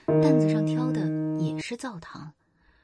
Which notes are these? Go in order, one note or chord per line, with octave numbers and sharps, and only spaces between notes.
D#3